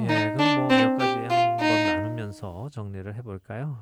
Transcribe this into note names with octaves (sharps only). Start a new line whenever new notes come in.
D#4
D4
C4
G4
F4
D#4